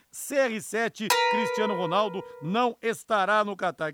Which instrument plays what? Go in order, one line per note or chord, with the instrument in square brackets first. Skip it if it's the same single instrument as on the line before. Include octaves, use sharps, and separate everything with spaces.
[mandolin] A#4 B4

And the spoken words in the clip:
CR7, Cristiano Ronaldo não estará no Catar.